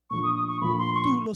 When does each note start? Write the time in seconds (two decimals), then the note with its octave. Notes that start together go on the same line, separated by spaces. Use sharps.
0.10 A#2 F3 A3 D4 F4 C#6
0.23 D#6
0.35 D#6
0.48 C#6
0.61 A#2 F3 A3 D4 F4 B5
0.79 C6
0.95 C#6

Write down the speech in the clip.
Tú lo